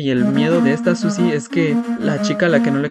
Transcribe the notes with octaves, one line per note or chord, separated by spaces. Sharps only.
G#3
A#3
C#4
A#3
A#3
G#3
A#3
C#4
A#3
A#3
G#3
G#3
A#3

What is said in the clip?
Y el miedo de esta Susie es que la chica a la que no le